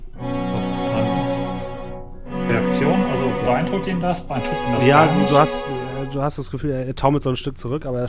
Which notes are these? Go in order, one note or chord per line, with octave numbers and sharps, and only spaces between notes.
B2 F#3 C#4
C#3 F#3 B3
B3 G#4 C#5